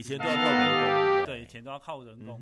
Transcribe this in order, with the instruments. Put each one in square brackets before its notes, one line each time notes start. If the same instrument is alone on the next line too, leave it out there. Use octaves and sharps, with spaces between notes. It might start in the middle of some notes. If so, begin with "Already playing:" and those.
[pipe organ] D#3 B3 [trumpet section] A4 D#5 F5
[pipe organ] G4